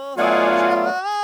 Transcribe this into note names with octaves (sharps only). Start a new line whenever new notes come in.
F#3 A3 B3 F4 D5 F5 F#5 G#5